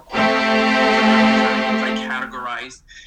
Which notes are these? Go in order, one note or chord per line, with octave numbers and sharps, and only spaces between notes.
A3 C4 G4